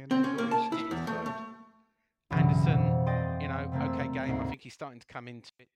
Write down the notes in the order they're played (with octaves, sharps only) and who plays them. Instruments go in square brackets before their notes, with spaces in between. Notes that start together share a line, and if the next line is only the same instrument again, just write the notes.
[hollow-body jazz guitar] C4
C#4
A#3
A5
E4
E2
A3
A3
[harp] B1 G2 C#3 E3 F#3
F2 B2 G3
D5 D#5 G5 C6
C3 A3 A#3 C4
E6
D2 G#2 A#3 C7